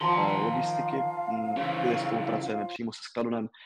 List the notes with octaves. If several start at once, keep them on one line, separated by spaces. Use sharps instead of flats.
D#3 F3 F5 A5 A#5 C6
C#3 E3 C#5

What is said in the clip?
uh, logistiky, m, kde spolupracujeme přímo se Skladonem,